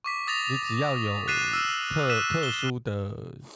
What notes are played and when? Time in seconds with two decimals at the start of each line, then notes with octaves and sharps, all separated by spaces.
0.04 C#6 D6 B6
0.27 D#6 A6 A#6 F7
1.28 F#6 A6 B6 C7 D#7 E7
1.53 E6 F6 E7
2.10 F#6 B6 D#7 E7
2.43 E7 G7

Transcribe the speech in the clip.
你只要有。特特殊的